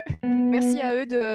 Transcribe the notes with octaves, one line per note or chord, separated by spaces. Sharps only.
B3